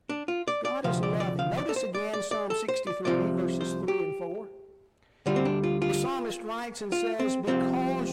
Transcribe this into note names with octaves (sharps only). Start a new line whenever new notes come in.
D4
F4
D5
D5
D2 C3 F3 F5
D5
D5
F5
D5
A4
C5
D5
D5
D5
A4
C5
D5
C2 C3 F3 D5
C5
G4
D2 D3 G3 F4
C4
D4
F4
F4
F4
C4
C2 C3 F3 C4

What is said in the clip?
God is loving. Notice again Psalm 63, verses 3 and 4. The psalmist writes and says, Because